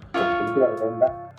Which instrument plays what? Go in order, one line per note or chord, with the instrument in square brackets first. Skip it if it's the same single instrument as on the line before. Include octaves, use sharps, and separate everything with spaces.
[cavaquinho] F4 C#5 E5